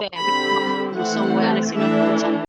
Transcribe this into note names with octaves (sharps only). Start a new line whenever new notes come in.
D3 G3 C4 B5
E3 A3 C4 F#5
E3 A3 D4 E5